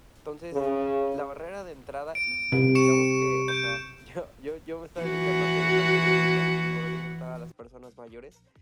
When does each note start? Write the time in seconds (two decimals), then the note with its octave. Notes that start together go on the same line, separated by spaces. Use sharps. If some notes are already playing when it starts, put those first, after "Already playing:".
0.53 C#3
2.15 D7
2.52 C3
2.75 C#6 C#7 E7
3.48 G6 D7
5.00 E3 F#4